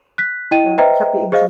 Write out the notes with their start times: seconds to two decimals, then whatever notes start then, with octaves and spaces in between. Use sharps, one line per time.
0.18 F#6 B6
0.51 E4 D#5 G5 D#7
0.78 B4 C5 D#5 E5 G5 A#5
1.32 G#4 C5 D#5 F5